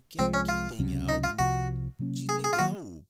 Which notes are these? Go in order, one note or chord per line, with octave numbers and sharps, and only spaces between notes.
C2 C3 F3 G#3 C4
C#4
F4
C#2 C3 F#3 C#4
D#4
F4
C2 C3 F3 F#4
C3 F#3 A#3 C#4
G#4
G#4
F4
D#3 F#3 A#3 F#4